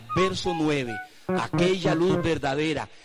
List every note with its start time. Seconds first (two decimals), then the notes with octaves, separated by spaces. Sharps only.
0.09 D#6
0.16 C#6
0.44 G#5
0.86 F#5
1.29 F#3 F#5
1.53 D#3
1.57 F3 D#5
1.81 C5
1.85 D#3 C#5
2.09 D#3
2.14 F3 C5